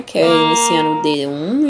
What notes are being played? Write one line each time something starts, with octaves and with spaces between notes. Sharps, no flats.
A#3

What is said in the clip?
Que é iniciando o D1,